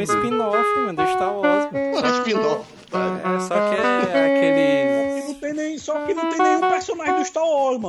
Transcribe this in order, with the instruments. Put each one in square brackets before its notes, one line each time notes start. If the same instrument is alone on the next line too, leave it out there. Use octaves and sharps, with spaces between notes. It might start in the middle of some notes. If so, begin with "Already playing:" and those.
[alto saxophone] G#4
A4
G#4
F#4
D4
C#4
B3
A3
F#3
F#3
G#3
A3
B3
C#4
D4
E4
F#4
F#4
F#4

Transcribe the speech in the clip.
spin-off, mano, do Star Wars, mano. Um spin-off, otário. É, só que é aqueles. Só que, não tem nem, só que não tem nenhum personagem do Star Wars, mano.